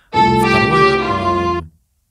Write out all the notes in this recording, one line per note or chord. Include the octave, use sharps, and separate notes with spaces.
C2 C3 F3 A3 A4
G4
G4
F4